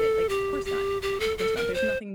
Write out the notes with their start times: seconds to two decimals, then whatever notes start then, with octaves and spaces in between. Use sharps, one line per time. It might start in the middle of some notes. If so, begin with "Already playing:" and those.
Already playing: A4
0.29 G4
0.65 G4
1.02 G4
1.20 A4
1.38 A4
1.57 A#4
1.74 C5